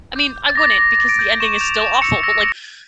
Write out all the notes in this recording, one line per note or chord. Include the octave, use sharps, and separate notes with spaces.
D6 G6
G6
A6
D6 A#6
A6
D6 A#6
D6
D7
G6
C#6 E7
G6 F7
G6 E7
E6 C#7
E6 A#6